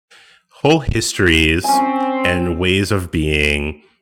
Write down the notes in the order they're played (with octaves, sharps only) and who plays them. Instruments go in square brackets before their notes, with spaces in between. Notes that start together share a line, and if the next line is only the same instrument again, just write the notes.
[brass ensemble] C4 [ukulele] C#4 G#5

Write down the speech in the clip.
whole histories and ways of being